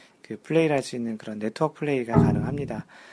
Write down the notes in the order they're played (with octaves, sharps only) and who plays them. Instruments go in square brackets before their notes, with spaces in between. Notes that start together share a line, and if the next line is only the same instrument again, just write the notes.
[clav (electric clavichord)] A#1 D#2 G#4 E5 A5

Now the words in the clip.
그 플레이를 할 수 있는 그런 네트워크 플레이가 가능합니다.